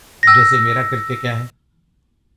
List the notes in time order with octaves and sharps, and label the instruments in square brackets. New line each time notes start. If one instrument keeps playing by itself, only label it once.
[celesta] E6 A#6